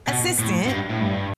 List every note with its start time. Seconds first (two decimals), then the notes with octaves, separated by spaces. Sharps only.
0.08 B2
0.39 A2
0.66 F#2
0.69 G2
0.90 A2
1.01 G2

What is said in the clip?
assistant